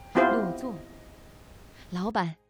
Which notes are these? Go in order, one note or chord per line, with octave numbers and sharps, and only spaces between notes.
B3 C4 E4 F4 G4 C5